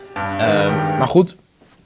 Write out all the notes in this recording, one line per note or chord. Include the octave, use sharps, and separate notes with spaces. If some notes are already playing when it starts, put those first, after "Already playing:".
Already playing: G4
G2
D#3 G#3 B3
G2 G4 G5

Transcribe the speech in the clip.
Ehm, maar goed,